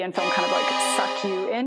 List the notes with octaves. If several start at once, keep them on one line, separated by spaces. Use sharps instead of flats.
C4 G#4 D5 D#5 G#5 B5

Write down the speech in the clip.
and film kind of like suck you in.